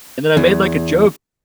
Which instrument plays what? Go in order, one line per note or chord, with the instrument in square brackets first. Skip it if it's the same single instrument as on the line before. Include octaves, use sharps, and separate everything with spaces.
[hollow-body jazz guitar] E2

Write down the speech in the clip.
And then I made like a joke.